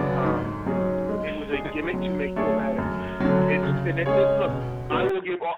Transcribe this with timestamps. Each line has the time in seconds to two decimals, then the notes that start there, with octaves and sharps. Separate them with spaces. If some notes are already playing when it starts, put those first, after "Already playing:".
Already playing: F#2 C#3 F#3 B3 D4
0.24 G#2
0.66 F#3 C#4 G#4
1.09 G#3
1.52 D4 G#4
1.94 F#3
2.36 A3 D4 G#4 C#5
2.78 F#2
3.20 D3 F#3
3.63 C#3
4.06 G#3 C#4 G#4 C#5
4.48 B2
4.90 G#3 B3 D4 F#4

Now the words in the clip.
Um, it was a gimmick to make people mad at me. It's and it, it, look, I will give all.